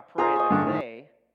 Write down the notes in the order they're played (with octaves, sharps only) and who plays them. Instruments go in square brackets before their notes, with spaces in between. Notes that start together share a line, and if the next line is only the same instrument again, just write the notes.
[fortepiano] F4 A#5 [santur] G#4 C5
[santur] D#5 C#6
[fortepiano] G2 D3
A2 D#3